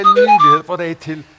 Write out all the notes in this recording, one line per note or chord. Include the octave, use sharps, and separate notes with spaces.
D#6
B4
G#5
D6